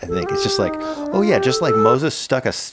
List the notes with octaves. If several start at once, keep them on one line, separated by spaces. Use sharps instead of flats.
A4
F4
G4
D#4
D4
F4
G4
A4
A4